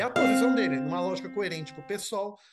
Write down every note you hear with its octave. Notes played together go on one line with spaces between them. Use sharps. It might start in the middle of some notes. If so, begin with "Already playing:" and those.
C4 F5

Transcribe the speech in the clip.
É a posição dele, numa lógica coerente com o pessoal,